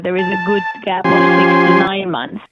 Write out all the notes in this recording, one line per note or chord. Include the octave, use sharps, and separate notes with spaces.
A5
F3 C#4 G4 G#5 C6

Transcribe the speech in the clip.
There is a good gap of six to nine months.